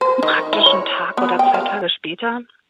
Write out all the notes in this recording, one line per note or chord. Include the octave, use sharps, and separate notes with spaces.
C5
D#3
E4
C#5
B3
G5
F5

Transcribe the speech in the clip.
praktisch einen Tag oder zwei Tage später